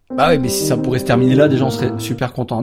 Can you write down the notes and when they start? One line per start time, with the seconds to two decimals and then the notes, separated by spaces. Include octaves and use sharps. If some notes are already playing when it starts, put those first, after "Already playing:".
0.10 C4
0.27 C4
0.43 G3
0.60 D#3
0.78 C4
0.94 G3
1.12 G3
1.29 D#3
1.46 A2
1.62 A#3
1.79 A2
1.96 A2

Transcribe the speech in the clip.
Bah oui, mais si ça pourrait se terminer là, des gens seraient super contents.